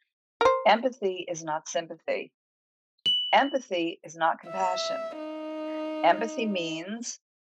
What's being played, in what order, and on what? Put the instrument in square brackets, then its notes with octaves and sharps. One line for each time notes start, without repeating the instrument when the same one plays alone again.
[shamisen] A#4 C5
[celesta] F#7
[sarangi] E5
D#4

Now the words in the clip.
Empathy is not sympathy. Empathy is not compassion. Empathy means